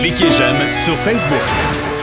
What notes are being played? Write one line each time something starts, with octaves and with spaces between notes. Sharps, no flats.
E4
D5
D4 E5
F#5
G#5
F#5
E5
C#5
A5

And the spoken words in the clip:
Cliquez j'aime sur Facebook.